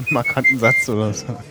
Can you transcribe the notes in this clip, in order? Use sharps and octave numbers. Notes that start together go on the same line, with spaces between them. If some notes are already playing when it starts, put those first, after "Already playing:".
D#7
C#7
C7
C7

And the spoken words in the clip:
Markanten Satz oder so.